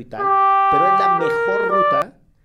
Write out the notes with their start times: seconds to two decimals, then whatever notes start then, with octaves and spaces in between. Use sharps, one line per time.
0.21 G4
1.20 A#4
1.71 D5